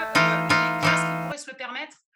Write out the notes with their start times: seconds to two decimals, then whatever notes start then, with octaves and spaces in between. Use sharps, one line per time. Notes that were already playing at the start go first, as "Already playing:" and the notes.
Already playing: A3
0.15 E3 D#4 F4
0.49 E3 D#4 F4
0.83 E3 D#4 F4